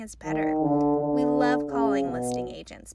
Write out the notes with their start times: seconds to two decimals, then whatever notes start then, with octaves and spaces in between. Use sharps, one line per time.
0.25 D#3
0.62 D3
0.97 D3
1.68 C#3
2.04 B2